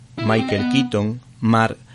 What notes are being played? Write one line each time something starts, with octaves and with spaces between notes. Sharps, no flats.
E4
G4
C4
D#5
B3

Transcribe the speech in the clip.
Michael Keaton, Mark